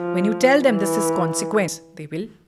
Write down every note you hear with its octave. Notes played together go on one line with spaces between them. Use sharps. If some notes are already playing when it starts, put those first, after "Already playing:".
Already playing: F3
E3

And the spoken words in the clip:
when you tell them this is consequence they will